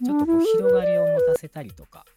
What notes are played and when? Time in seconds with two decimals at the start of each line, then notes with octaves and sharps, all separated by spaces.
0.01 B3
0.09 D4
0.27 E4
0.45 A4
0.63 B4
0.82 D5
1.17 B4